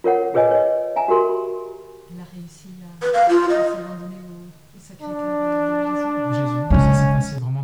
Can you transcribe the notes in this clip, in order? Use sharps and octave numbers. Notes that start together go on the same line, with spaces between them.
F4 A#4 C#5 F#5
F4 G#4 B4 C#5 D#5 G#5
C#5 D#5
E5 G#5 A#5
F#4 G4 A#4 C6
B5
B4
F5
F4
D#5
D4
C#3 G#3 C#4